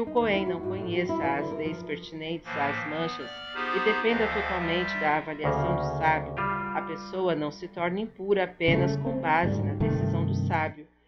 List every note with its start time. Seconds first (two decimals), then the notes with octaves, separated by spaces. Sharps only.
0.07 D#4
0.21 D#2
0.33 E4
0.47 F#4
0.63 G#2
0.78 A2
0.95 F#4
1.09 E4
1.23 E3
1.38 D3
1.51 A#4
1.65 F3
2.45 A2 E3 F3 A#3
2.90 B3
3.20 D5 F6
3.54 B3 D#4 F4 G4 G#4 C5
4.07 D2 E3 F3 D#5 F5
4.58 G3 F4 E5
5.44 D2 C#3 A#3
6.37 G3 F4 G4
8.68 C#3 G3 A3
9.06 C4
9.43 D2 G#2 G3
9.80 G2 C3 D#3 A3